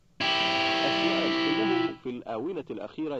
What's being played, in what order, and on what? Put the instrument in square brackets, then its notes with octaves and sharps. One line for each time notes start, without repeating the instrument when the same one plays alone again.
[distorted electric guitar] E4 G4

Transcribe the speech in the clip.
السؤال إنه في الآونة الأخيرة